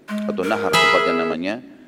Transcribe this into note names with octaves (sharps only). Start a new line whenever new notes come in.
G#3
A#4
G#4 E5 B5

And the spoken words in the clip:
atau nahar tempatnya namanya.